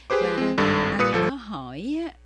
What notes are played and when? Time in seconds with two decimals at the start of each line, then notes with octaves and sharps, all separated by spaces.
0.10 G4 G#4 B4 C5 D6
0.38 G#3 C4
0.58 G#1 G2 A4
0.99 A#2 B4 D#6 C#7
1.12 G1 F3 A4